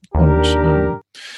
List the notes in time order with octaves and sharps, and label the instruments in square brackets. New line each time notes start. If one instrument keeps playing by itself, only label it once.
[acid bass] D#2 [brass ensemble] D4 G4 A#4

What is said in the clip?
und ähm,